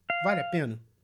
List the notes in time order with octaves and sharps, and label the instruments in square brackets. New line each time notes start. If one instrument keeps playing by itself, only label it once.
[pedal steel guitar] F5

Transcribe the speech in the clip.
vale a pena?